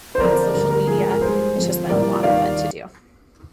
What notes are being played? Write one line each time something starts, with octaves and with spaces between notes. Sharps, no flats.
C5
F2 D3 F3 A#4 D5
D2 D3 G3 A#4
A#4
G#2 F3 G#4
A#4
A#4
G#2 G3 G#4 C5
F2 D3 F3
C2 A#2 G3 A#4 D5
D#2 D#3 G3 D5 F5